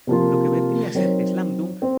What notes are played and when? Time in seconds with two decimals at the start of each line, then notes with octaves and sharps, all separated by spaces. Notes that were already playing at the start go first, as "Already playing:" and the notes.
0.07 C3 F3 A#3 F4
0.95 F#3 C4 D#4 A#4 C#5
1.82 C4